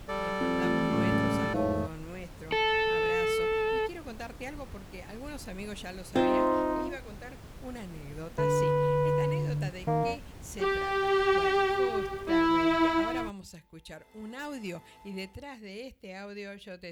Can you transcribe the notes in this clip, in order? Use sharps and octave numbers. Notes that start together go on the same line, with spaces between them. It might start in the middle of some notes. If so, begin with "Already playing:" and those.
G3 A4 D5
F2
E3 A3 F4
C#2 A2 F#3 A3
C#2
F2 G#2 A3 C#5 F5
A4
C4 D#4 F4 C5 E5
D3 B4
D#3 A#3
F2
G4
E4